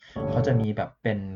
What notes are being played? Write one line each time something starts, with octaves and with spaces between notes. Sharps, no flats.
A1 G2 D3 C#5